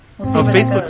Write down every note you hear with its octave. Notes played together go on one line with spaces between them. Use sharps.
G#2 C4
A#2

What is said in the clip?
we'll see Oh, Facebook.